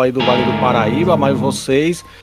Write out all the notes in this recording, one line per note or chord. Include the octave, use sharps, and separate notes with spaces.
D2 G#2 A3 E4 A#4 G#5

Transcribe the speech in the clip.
aí do Vale do Paraíba, mas vocês,